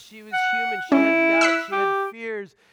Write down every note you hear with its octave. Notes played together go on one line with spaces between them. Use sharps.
F#5
C#4 E4
E6 F#6 B6
G4